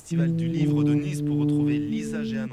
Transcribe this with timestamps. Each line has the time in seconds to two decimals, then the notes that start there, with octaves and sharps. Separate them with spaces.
0.11 E3
0.55 D3
1.00 D3
1.89 A3